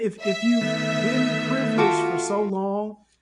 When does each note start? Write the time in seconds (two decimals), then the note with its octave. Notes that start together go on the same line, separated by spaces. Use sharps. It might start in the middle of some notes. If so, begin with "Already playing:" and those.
0.21 E5
0.61 D#3 A3 B3
1.78 F4 F#4 A4 D6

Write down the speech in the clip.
If if you've been privileged for so long,